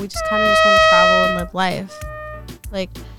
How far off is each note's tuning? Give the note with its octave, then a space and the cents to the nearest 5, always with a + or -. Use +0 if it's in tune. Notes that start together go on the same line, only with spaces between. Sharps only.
D#5 +45
D#5 -30